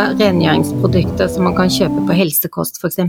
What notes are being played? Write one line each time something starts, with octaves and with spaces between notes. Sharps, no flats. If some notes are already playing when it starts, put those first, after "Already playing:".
Already playing: C4
G3
G2
D3
G3
B2
F#1
E2
B3
E3
C2
C3
D4
G3